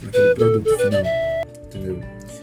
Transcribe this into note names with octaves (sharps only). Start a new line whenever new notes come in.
B4
A4
A4
B4
D5
E5